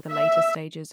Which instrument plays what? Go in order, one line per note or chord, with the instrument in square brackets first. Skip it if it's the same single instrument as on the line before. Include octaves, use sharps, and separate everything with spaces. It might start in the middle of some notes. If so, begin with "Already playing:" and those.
[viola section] E5